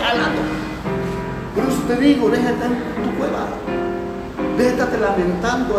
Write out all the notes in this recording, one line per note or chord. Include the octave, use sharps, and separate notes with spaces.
C2 C3 D#3
F2 C3 G3
D#2 D3 F3 C4 G4
F2 D#3 A#3
C2 A#2 G#3
A#2 G3 C4 F4
D#2 D#3 G3 C4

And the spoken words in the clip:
jalando. Por eso te digo, déjate en tu cueva. Déjate lamentando